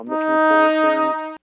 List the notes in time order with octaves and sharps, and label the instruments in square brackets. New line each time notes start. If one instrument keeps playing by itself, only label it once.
[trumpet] D#4